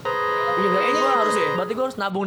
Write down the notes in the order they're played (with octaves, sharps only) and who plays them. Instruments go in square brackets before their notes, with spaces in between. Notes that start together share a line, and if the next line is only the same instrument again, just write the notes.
[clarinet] G#4 [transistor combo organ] B4 C5 A#5